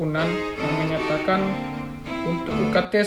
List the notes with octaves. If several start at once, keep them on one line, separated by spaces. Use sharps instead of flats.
D#4 G#4 C5
C3 E3 C#4 A4 D#5
D#4 F#4 G4 A4
D3 A#3 C4
C4 E4
D2 D3 A3 B3 A4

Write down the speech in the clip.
Unan yang menyatakan untuk UKT